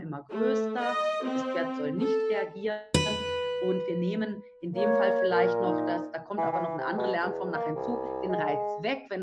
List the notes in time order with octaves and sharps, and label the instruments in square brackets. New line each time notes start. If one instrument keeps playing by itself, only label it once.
[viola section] A3
D#5
C4
A4
[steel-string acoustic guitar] B4
[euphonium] A#3 [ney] C#5
[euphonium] A#2 [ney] A#4
[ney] D#4
[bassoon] E3
E3
C3
B2
E2
A#3
C2
G#3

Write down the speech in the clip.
immer größer. Das Pferd soll nicht reagieren und wir nehmen in dem Fall vielleicht noch das, da kommt aber noch eine andere Lernform nachher hinzu, den Reiz weg, wenn